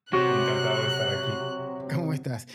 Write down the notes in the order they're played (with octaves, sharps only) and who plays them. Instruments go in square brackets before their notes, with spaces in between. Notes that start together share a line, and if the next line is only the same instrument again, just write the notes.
[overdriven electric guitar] C3 [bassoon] F#3 [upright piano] F#4 [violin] F#6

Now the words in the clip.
Encantado de estar aquí. ¿Cómo estás?